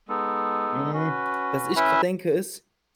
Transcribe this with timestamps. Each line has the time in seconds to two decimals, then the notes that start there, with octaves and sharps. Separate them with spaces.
0.08 G#3 B3 D#4 A4
0.92 C#4 F#4 B4
1.75 C#4 E4 B4 E5